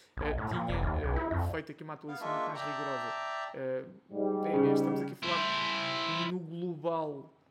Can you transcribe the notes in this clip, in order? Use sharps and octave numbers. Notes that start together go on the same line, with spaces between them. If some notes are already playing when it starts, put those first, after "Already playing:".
A#1
A2
A#2
F1
D#2
B1
E4
F2
B3 F5
G#3 A#3 D4 F4 E5 C#6
D5 E5 G5 A5 A#5
G#2 G3
C#3
E4 C5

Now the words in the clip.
eh, tinha eh, feito aqui uma atualização muito mais rigorosa. Eh, estamos aqui a falar no global